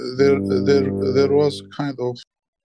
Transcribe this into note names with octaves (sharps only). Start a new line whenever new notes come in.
G1 G2